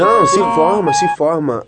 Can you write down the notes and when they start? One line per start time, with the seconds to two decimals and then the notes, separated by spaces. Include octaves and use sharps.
0.02 C#5
0.40 A#3
0.87 G#5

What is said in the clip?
Não, entre a se forma, se forma.